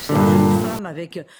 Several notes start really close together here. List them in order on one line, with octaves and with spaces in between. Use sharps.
D3 A#2 G2